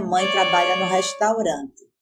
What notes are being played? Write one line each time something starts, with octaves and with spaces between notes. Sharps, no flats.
C#5 D5